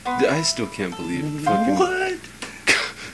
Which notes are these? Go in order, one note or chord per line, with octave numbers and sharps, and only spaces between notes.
B3 B4 C6
E5 B5
A4
F5 G5 C6